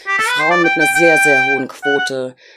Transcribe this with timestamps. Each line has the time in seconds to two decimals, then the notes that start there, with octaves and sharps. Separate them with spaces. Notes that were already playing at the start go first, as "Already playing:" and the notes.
0.07 G4
0.18 A4
0.29 B4
0.39 C5
0.51 D5
0.64 G5
0.80 G5
0.95 G5
1.84 F#5
1.98 F#5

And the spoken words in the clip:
Frauen mit einer sehr, sehr hohen Quote